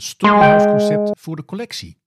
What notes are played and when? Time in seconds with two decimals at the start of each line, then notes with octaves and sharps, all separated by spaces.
0.24 G#3 C6
0.41 G5